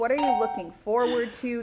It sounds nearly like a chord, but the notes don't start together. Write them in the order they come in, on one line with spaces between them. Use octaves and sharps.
A#5 G5 F#5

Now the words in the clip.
What are you looking forward to?